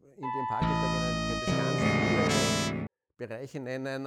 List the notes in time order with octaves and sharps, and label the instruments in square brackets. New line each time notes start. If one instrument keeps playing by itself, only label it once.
[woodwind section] A5 B5
[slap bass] A1 E3 [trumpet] D#5
[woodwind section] C2 [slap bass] C3 E3 F#3
[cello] D2 G#2
[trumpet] E4